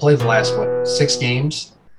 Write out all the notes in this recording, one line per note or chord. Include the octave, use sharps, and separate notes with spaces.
B2 E3 G4